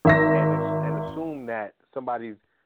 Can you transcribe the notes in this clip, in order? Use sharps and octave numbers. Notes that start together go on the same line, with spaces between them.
G#1 E5 A#6